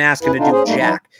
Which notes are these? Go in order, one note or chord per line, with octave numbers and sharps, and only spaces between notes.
F2 B2 E4 G#4 B4
D3 D4 D#4 F4
C#4 G#4 C5
G3 A3 A#3 D#4
E3 F#3 D#4 E4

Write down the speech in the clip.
ask him to do jack.